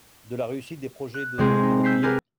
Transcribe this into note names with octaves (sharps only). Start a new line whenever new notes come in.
F#6
C3 G#3 C4 G#4
D#4
E6 G6 B6 C7
G4 G#4 A#4 B4 G#5 F6